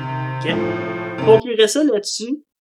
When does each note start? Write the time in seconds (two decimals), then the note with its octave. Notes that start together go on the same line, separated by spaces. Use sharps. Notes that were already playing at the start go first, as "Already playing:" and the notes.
Already playing: C3 D#3
0.49 A2 F3
1.18 C3 D#3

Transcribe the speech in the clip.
OK? Conclurai ça là-dessus.